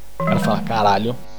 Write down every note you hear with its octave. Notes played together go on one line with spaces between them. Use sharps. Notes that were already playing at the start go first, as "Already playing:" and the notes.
E3
G3
D#3
A3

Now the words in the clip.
o cara fala, caralho,